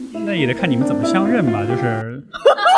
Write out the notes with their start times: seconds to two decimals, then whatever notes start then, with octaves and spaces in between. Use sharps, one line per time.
0.14 E4
0.37 A#3
0.59 C4
0.81 D4
1.03 E4
1.25 F4
1.47 F4
1.70 G4